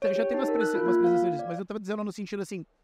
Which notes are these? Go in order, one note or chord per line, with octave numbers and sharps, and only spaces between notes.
C#5
G4
D#4
A#4
F#6
F4
A#3
F5
F5
D5